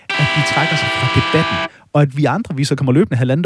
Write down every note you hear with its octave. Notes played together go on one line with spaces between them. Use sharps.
E4 G4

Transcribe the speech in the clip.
at de trækker sig fra debatten, og at vi andre, vi så kommer løbende halvandet